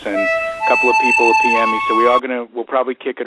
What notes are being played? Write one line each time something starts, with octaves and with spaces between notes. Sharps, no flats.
E5
A5
C#6